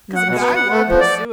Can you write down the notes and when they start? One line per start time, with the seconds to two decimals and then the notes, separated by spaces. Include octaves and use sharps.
0.16 F#5
0.28 B2
0.40 B3
0.56 F#5
0.71 A3
0.88 F3
1.00 D5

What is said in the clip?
Because no, a guy true. will pursue